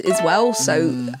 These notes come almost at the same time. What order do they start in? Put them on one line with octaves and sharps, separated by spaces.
C#6 E5 A5 A4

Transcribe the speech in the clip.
as well. So Mm.